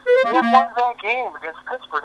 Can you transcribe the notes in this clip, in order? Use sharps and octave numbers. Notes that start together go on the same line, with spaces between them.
B4
C5
A#3
E4
A#3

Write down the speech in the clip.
They had one bad game against Pittsburgh.